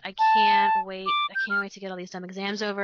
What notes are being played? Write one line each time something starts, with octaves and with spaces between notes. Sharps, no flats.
A5
D6
G6
F6